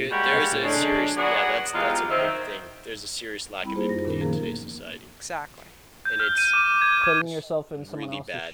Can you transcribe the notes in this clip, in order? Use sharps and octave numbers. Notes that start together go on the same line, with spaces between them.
G3 G#3 A#3 F#4 G4
D3 F#3 G#3 C#4 D4
F#3 B3 F#4 G#4 D5
E2 C3 G#3 D#4 F4
D#3 F#3 C4 D#4 C5 E5
G3 C4 E4 B5
A#3 D#4 F4 G4 G#4 C5
F#2 D#4 A#6
A#2 D#3 B3 C#4 A#4
D#3 F3 A#3 G#4
G6
F6
D#7
D6
G#6
D6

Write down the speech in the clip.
Yeah, there's that's a the word. serious yeah that's that's a big thing. There's a serious lack of empathy in today's society, exactly. and it's putting yourself in someone really else's bad.